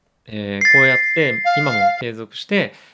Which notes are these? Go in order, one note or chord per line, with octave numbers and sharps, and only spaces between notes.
A6 C7
F5